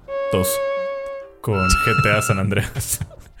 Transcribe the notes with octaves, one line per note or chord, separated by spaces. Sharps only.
C#5
E6 F6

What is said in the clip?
2 con GTA San Andreas.